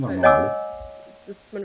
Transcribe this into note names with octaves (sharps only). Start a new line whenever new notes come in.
C#5 D#5 F#5 G#5 D6 E6